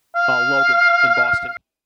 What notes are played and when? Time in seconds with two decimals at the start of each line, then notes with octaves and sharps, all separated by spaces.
0.16 F5